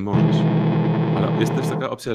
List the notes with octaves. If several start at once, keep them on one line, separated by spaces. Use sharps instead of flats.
B2 D#3 E3 G#3